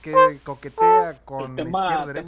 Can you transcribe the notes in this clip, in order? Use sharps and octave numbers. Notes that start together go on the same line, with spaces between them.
C5
A4